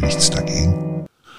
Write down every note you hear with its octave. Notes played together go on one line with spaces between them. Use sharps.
F2 D#3 F#3 B4 D5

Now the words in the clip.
nichts dagegen.